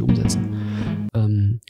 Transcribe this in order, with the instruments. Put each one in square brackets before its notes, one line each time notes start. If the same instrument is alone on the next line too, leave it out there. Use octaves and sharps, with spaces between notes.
[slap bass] F#3 A#3
G#2 F#3 A#3
A#3
E3 G#3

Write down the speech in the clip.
umsetzen. Ähm,